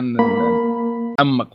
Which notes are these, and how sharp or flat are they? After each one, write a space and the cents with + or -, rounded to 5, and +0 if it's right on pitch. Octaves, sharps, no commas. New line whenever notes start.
A#3 +0 B5 +0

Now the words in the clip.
نتعمق